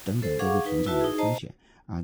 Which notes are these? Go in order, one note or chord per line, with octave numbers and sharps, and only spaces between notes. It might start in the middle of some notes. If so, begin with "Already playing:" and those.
A4 C5
G#4 F5 F#5 C#6 D6
D#4 B4
E4 F#4 B4 E5 A5
D#4 G#4
C5 D#5 A5 A#5